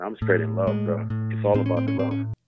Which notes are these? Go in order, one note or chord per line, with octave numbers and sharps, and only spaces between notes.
A2
A2 G#3
A2
A2 C4
C#4
C4
C#4
A2 C4
C#4